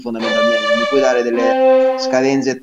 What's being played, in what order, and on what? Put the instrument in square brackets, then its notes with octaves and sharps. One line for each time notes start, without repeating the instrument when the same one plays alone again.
[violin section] D5
C4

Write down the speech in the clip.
fondamentalmente, non mi puoi dare delle scadenze